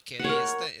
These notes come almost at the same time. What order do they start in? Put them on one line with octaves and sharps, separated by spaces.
F#5 C#5 A#4